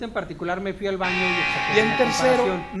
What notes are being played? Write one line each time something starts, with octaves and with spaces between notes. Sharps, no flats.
C#4 G4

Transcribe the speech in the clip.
en particular me fui al baño y exageré y en la tercero, comparación.